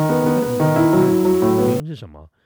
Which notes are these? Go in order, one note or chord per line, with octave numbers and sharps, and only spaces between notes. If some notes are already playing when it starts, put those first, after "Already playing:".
Already playing: D#3
B3
B3
B3
D#3
E4
F#3
E4
F#3
A2
B3